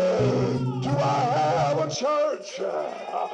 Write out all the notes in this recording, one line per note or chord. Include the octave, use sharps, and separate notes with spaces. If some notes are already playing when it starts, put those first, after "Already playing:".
Already playing: F#3
B2
C3
B2
C3
C3
D3
D3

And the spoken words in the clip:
do I have a church